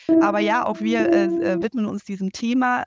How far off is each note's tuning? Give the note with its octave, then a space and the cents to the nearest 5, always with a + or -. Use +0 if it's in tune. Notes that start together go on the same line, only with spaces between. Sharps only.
E4 -20
E4 +45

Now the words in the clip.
Aber ja, auch wir äh, äh, widmen uns diesem Thema.